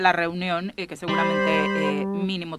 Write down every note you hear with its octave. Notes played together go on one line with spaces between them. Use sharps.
G3 C5 B5